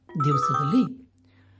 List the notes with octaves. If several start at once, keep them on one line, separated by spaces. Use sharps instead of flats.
F4
E6
G#4 B4 D#6
D6 E6
C#4 C#6 D#6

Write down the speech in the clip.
ದಿವಸದಲ್ಲಿ